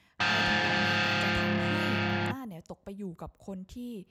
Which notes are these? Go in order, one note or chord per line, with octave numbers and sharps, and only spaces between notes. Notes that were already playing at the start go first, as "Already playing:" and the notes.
G#2 F3